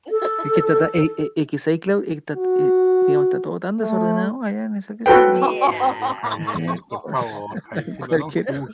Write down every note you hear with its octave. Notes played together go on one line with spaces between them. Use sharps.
A4
F#4
A3
F#4 A4 B4 G5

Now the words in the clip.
Es que está, ta- eh, eh, es que ahí, Clau, eh, está- eh, digamos, está todo tan desordenado allá en esa pieza que. Yeah. Por favor.